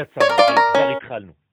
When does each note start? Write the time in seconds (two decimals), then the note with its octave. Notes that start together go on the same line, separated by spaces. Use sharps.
0.20 C#5 D5
0.29 A#4
0.38 F4 D5
0.48 C#4
0.57 A#4
0.75 C#4